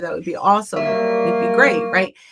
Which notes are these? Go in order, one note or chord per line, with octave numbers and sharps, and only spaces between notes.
F#3 G3 A#3 E5 C#6